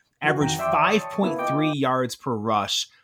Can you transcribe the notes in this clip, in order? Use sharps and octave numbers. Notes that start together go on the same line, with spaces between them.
E3 F#4
F2 D#3 G5 A#5
D5 E5 G5 C6 D6
C#5 A5 C#6 D#6
A#3 B3 E4 B4
F4 D#5 G5 D6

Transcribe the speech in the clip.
averaged 5.3 yards per rush,